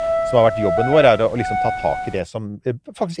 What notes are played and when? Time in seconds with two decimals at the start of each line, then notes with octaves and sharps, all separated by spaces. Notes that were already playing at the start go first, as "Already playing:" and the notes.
Already playing: E5
0.78 F#5
0.93 E5
1.37 F#5